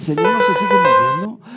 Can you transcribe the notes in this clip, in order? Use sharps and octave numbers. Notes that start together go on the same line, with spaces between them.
A4
B4
B4
B4
B4
C5